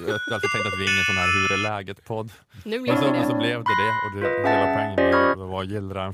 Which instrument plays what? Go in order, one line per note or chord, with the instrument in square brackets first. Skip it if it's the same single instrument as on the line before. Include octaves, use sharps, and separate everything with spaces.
[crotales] F#6
D6 C7 F7
F#6 A6 C#7 D#7 E7 F#7
E6 A6 D#7
[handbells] C4 D4 E4 C#5 D5
B5 C6 F#6 A#6 C7
F4 B4 D#5
C#4 G#4 E5 F#5 A5 A6
C#4 F4 G4 C5 D5 D#5
B5 C#6 D#6 F6 G#6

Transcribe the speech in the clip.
har alltid tänkt att vi är ingen sån här hur är läget-podd. Nu blev Men så, det. men så blev det det och det, hela poängen med det var att gillra en